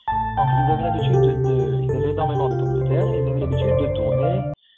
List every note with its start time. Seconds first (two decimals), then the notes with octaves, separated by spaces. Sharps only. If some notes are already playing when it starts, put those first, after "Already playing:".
0.08 A1 A2 A5
0.37 C2 C3 G5
0.48 A5
0.58 G5
0.68 A1 A2 G5
0.83 F5
0.98 C2 C3 A4
1.14 G4
1.29 D2 C3
1.44 G4
1.59 C2 C3 G4
1.89 A1 G2 D3 A4
2.19 C2 C3 G5
2.35 G4
2.51 C2 C3 F4
2.66 G4
2.81 C2 C3 C5
2.91 C5
3.01 A4
3.11 D2 C3 C5
3.42 G1 F2 C3 D5
3.52 A4
3.62 C5
3.71 A1 G2 D3 D5
3.81 C5
4.03 D2 C3 C5
4.12 D5
4.23 F5
4.33 D3 D5